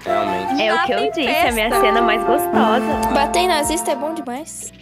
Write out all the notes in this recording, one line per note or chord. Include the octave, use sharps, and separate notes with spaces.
F4 E5
A5
G5
G5
F5
E5
F5
A5
G4 A5
F4
F4
A3 A5
A#5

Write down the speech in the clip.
Realmente. É o que eu disse, a tempesta. minha cena mais gostosa. Bater em nazista é bom demais.